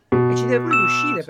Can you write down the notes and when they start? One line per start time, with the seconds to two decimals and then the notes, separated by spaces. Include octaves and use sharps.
0.12 B2
0.71 E6 E7